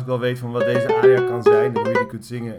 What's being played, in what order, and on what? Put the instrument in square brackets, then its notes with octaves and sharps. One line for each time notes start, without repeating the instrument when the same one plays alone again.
[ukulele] C#5
C#5
A4
G4
F#4
G#4
A#4
C5
B4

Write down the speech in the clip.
ik wel weet van wat deze aria kan zijn en hoe je die kunt zingen